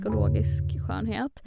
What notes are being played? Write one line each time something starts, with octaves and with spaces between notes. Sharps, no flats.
E2 G2 C#3